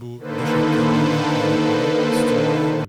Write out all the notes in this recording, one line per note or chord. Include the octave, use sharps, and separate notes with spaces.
D3 D#3 A#3 A4 B4 C5